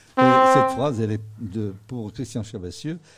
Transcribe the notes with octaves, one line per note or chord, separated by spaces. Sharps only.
C4